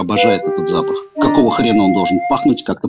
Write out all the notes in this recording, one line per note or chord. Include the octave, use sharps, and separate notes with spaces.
B4 F5
G4
D4 D#5 A#5
F5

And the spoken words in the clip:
обожает этот запах. Какого хрена он должен пахнуть как-то